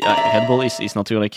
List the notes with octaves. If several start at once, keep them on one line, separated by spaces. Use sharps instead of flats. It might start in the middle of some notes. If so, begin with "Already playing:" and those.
A#5
D5
E5
A#5